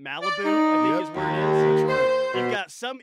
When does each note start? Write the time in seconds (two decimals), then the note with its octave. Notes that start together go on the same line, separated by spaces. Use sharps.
0.22 D5
0.45 D#4
1.16 D#2
1.89 C5
2.34 B2